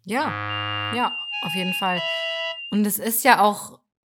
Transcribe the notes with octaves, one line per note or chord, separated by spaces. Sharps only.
G#2
F7
G#5
E5 B5